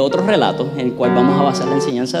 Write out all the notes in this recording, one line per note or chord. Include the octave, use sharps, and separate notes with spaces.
A#4
F#2
G4
A4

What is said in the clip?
otros relatos en el cual vamos a basar la enseñanza